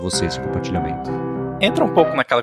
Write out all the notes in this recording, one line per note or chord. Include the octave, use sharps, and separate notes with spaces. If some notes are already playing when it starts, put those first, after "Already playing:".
Already playing: C5
C2
C3 E3
C2 F#5
C3 E3
C2
C3 E3
D#5